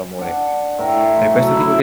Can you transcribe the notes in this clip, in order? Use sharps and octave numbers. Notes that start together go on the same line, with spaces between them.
D4 F#5
A2 G5 A#5 C#6
F3
F#3 A4
E4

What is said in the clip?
amore. Per questo dico che